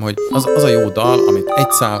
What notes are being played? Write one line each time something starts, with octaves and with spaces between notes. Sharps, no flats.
G#4
C4 B5
A4 C5 D5
F4 G4
D5 G5 D#6
D6 D#6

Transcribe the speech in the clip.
hogy az, az a jó dal, amit egy szál